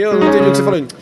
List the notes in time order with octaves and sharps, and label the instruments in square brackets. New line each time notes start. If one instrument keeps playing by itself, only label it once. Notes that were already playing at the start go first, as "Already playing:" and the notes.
[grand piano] G#3
D#4
C#4
C#3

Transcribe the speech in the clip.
Eu não entendi o que você falou.